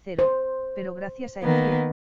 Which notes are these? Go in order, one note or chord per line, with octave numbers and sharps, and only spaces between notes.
C5
D#3 A#3 B3